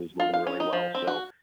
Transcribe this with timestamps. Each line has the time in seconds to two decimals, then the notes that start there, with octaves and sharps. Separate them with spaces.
0.20 F4
0.33 F5
0.47 C#4
0.60 D#4
0.73 F3
0.95 C4
1.07 F#4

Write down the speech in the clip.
He's moving really well. So